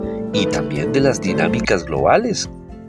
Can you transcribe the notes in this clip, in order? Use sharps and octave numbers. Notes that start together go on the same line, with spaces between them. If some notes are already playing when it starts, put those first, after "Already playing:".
Already playing: A2 G3 A4
D#3 A3 B4
D#3 A3
A2 F#3 A3 C5